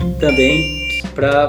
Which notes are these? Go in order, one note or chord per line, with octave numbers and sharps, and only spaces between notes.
F7
D7
F7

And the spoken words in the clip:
também para